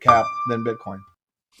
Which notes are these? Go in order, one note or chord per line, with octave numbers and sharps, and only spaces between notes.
D6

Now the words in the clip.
cap than Bitcoin.